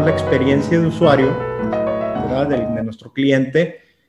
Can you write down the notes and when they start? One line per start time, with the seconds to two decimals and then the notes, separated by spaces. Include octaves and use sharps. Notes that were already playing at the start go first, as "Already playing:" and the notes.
Already playing: F#1 F#2 D#3 F#3 B3 D#5
0.08 C#5
0.27 B4
0.46 A2 G#3 D#4
1.02 B1 B2 A3 A4
1.22 B4
1.40 A4
1.59 A2 F#3 A3 E4 B4
1.73 D#5
1.87 C#5
2.01 E5
2.15 E2 C#3 G#3 D#4 F#5
2.53 D#5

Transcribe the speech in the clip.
la experiencia de usuario, ¿verdad? de, de nuestro cliente